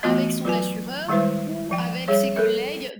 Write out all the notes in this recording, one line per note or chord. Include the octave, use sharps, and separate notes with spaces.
E3 A3 B3 F4 F#4 D#5
F#3 F4 B4 G#5
D#3 G3 G#3 E4 B4 C5
F3 G5
G3 G#4 C#5
A4 A#4 E5